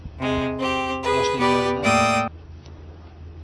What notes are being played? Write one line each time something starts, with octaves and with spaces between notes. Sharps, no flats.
C3 G#3
C4 G4
G#4 B4
B3 G4 B4 D5
A2 A#3 D5 G5 D#6 E6